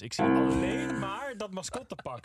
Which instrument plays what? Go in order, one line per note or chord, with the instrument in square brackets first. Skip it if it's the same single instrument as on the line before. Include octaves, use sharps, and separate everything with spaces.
[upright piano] C2